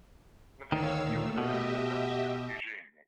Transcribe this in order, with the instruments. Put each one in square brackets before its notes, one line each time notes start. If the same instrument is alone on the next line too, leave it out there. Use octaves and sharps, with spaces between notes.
[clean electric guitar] D2 D#3 [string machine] C#5 F5 E6
[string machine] A#2 A3
[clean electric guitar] B2 [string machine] G4 D#5 E5